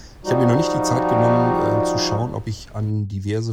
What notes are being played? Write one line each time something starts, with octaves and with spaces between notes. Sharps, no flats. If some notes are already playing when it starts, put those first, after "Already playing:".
F3 G3 D#4 F#4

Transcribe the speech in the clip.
ich habe mir noch nicht die Zeit genommen äh, zu schauen, ob ich an diverse